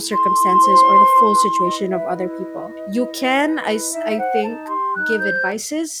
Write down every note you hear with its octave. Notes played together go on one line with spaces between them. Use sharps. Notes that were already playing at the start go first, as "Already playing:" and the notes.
Already playing: E4
A4 C6
E4
C5
B4
E4
E4
B4 D#5
B4 E5
E4 D#5
B4
E4
E4
B4
B4
E4
D#4 E5
C5 F#5
D#4 A5
G4 C6
D#4 F#6
C5 G6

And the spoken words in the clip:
circumstances or the full situation of other people. You can I, I think give advices